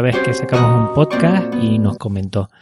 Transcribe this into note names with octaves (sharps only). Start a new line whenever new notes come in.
C4 C#4 F#4 G4 C5 C#5
F#4 A#4 D#5 A#5 C#6 F#6
A#2 C4 D5 C#6
B3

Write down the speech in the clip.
vez que sacamos un podcast y nos comentó